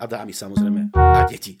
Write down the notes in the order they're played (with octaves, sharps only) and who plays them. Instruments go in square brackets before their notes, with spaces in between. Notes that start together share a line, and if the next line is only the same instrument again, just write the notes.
[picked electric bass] G#3
[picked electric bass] E1 D#2 [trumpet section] F#4 A#4 F#5